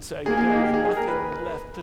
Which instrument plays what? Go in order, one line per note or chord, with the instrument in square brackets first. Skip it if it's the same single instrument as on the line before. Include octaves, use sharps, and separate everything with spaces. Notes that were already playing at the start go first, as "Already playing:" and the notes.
[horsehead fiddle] A#3 [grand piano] G#4
[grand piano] G#4
D#4
G4
G#4
G#4
A#4
B4